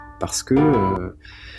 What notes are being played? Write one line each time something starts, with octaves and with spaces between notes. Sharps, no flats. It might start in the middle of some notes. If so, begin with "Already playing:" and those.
Already playing: D4
B2 G3 A#3
E4